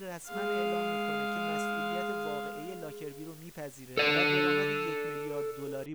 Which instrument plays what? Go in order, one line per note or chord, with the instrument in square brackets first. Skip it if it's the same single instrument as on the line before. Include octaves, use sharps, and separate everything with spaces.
[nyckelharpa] G#3 F5
[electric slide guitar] A4 D5